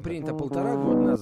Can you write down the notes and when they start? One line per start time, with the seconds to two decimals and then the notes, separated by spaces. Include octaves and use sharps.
0.21 D#3
0.51 C#3
0.81 G3 B3 D#4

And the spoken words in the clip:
принято полтора года назад